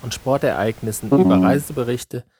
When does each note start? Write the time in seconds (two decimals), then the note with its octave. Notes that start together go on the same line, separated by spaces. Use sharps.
1.11 C#3
1.18 F#3
1.24 F#2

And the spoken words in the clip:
und Sportereignissen über Reiseberichte